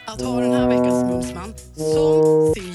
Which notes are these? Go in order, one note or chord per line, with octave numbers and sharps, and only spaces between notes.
B2
D#3